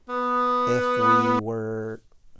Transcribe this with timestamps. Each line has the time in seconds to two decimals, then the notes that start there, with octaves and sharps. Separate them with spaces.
0.09 B3